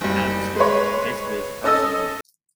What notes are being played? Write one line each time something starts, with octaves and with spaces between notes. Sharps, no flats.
F#1 G3
G#3 B4 C#5
C#4 A4 D#5 E6